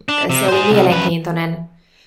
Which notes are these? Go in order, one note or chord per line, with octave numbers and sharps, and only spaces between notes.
D4
C3
G#4 C5
C2
F#2 B4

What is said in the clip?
se oli mielenkiintoinen